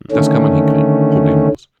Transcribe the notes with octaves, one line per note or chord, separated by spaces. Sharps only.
D3 D#3 A3 C#4